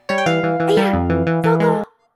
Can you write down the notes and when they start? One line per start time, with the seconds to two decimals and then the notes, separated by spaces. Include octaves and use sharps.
0.09 G3 C#5
0.18 G5
0.26 E3 F5
0.43 E3
0.60 E3
0.77 G3
0.93 F2
1.10 E3
1.27 E3
1.44 E3
1.60 G#3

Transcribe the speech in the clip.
哎呀，糟糕！